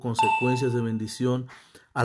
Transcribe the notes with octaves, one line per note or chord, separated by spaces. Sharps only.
A5 E7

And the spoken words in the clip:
consecuencias de bendición a